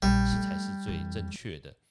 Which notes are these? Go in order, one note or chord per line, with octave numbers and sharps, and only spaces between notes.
A#1 G3
F3 A3
F2 E3